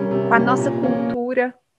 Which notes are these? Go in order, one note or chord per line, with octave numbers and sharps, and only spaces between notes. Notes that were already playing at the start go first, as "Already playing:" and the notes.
Already playing: C3 G3 C#4 A#4
C3
G3 C#4
A#2
F3 A#3 C#4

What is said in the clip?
com a nossa cultura,